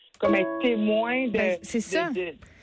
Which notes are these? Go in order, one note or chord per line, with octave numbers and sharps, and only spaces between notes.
E4 C#5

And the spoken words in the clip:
comme être témoin de. Ben, c'est ça de